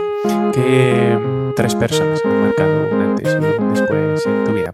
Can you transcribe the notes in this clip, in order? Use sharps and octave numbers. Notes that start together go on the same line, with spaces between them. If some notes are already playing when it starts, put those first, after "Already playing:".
Already playing: G#4
G#3 F4
C3
G#3 F4
C3
G#3 F4
D#3 A#4
G#3 C4
D#3
G#3 C4
D#3 C5
A#4
G#3 C4
C5
D#3 A#4
G#3 C4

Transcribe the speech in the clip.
¿Qué mm, tres personas han marcado un antes y un después en tu vida?